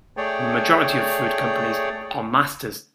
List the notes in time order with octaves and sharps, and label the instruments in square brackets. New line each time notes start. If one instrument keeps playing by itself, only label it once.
[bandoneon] A3 G#4 C#5 D5 G5